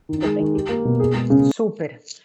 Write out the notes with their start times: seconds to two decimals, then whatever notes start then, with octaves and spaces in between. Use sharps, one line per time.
0.09 D#3
0.25 G#3
0.39 D#3
0.54 G4
0.69 A#3
0.85 B2
1.00 G#4
1.14 G#3
1.30 C#3